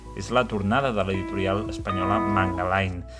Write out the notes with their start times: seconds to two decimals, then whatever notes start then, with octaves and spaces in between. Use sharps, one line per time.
1.14 E4
1.89 B3 E4 D#5 D#6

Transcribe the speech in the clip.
és la tornada de l'editorial espanyola Mangaline.